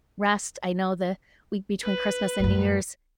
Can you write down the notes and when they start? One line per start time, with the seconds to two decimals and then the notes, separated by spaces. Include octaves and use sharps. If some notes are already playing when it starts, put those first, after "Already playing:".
1.84 B4
2.40 F#2 A2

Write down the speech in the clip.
rest. I know the week between Christmas and New Year's